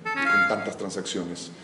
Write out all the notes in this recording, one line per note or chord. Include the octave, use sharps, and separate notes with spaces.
A4
C#4
F5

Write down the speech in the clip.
con tantas transacciones.